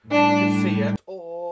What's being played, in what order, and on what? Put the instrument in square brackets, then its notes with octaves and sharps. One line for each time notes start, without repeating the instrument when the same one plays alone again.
[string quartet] A2 G3 D4